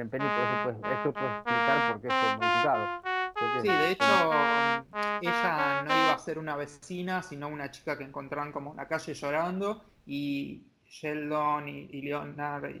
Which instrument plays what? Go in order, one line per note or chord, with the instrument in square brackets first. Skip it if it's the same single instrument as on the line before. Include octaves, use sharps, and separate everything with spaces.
[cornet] G#3
G#3
G#3
A#3
C4
F4
F4
F#4
G#4
F#4
C#4
A#3
G#3
A#3
C#4
C4